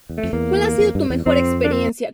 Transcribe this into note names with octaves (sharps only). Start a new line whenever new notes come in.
E2
A3
F2
E2 A#3
F2
G2
E2
F2 C4
D4
C4